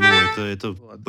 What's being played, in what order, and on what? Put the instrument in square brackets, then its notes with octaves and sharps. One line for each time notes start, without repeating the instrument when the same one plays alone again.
[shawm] G4
A4